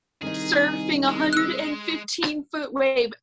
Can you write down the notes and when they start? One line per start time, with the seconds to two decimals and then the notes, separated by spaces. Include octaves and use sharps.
0.22 C2 D#3 D#4 G#4
1.09 G#3
1.33 E6 F#6